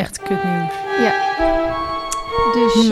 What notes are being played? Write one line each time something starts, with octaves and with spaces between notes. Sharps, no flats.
G4
G4 G#5
E4
C#6
A#4 C#6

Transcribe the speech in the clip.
echt kut nieuws. Dus Hmm.